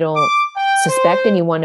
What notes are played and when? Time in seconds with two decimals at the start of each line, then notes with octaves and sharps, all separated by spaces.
0.16 D6
0.57 G5
0.88 C5